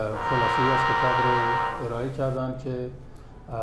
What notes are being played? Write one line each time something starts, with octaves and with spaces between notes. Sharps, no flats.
E2 A#2 G3 C4 A#4